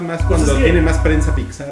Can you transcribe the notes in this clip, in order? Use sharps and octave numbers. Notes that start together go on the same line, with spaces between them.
B1 F#2